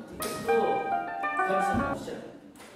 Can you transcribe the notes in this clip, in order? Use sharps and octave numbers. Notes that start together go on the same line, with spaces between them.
D#5
G5
G5
F5
A5
D5
F#4
G5
C#4